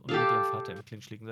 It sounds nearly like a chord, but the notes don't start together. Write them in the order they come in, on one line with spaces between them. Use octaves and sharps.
F5 A4 G4